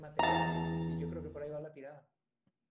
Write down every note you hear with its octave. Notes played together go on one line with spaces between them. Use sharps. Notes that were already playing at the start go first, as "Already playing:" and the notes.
E2 A5 A#5